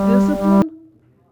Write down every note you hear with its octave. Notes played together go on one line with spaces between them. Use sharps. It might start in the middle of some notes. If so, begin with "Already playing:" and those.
Already playing: G3
G3